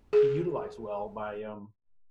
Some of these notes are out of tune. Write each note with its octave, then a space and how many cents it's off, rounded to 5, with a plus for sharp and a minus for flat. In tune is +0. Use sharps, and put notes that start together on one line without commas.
G#4 +20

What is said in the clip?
be utilized well by, um,